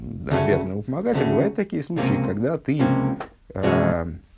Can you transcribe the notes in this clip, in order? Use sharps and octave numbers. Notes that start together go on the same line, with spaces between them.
D2 C#3 F#3 A3 C#4
D2 C#3 F#3 A3 C#4
C#2 C3 F3 A#3 C#4
C#2 C3 F3 A#3 C#4
E2 B2 G#3 C#4 F#4